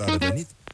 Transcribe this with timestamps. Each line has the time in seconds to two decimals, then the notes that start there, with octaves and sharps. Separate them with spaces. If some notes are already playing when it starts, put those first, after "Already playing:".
0.08 D#4
0.22 C#4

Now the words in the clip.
a revenit.